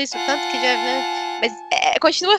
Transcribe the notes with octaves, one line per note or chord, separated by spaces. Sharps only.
F4 F#5 G#5 A5